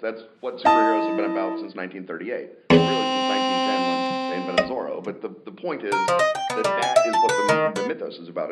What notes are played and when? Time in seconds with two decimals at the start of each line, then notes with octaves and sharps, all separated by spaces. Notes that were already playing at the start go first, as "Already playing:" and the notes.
0.65 E4 D#5 A5
2.70 E2 C4
4.58 D#5
5.92 A#4
6.08 F3
6.19 D#5
6.35 G5
6.50 B3
6.64 G3
6.82 G#5
6.96 E5
7.13 A5
7.29 B4
7.49 D#3
7.76 B3